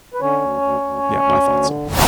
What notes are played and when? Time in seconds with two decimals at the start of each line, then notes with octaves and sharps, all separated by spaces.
0.14 B4
0.20 D3 C#4 C#5
0.41 D2
0.61 D2
0.81 D2
1.02 D2
1.22 D2
1.42 D2
1.63 D3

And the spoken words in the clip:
Yeah, I thought so.